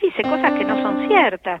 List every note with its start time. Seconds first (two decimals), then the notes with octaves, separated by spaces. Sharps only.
0.24 C4
0.47 D4
0.68 C4
0.89 D4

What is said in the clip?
dice cosas que no son ciertas,